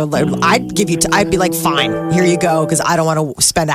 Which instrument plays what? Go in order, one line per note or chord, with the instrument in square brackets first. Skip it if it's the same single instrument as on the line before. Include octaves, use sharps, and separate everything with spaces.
[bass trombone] B1 [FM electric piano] F#3
[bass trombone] E3
[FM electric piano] A4 D5 G5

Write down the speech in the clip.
a- I'd give you. T- I'd be like, "Fine, here you go," because I don't want to spend a